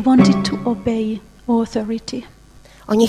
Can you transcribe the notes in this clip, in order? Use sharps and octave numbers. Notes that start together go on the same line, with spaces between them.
C#3 F#3 G3 E5 C#6 D6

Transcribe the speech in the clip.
wanted to obey authority, Oni